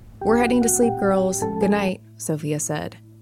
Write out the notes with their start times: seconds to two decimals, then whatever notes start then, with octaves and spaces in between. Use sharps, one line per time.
0.21 C2 B2 F#3 B3 D4 G4 G5
0.42 F#4 F#5
0.62 F#4 F#5
0.82 A#2 G3 C4 G4 G5
1.41 G#2 F3 G#3 C#4 A4 A5
1.61 G#4 G#5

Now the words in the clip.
We're heading to sleep, girls. Good night, Sophia said.